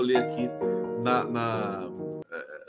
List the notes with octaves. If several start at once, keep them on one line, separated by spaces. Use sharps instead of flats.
D#3 F5
C#5
F#3 A#3 A#4
A#4
D#3 G#4
F#3 A#3
D#3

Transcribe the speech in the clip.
ler aqui na, na, eh,